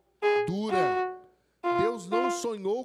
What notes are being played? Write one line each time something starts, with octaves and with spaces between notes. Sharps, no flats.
G#4
F#4
F4
F4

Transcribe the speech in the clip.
dura. Deus não sonhou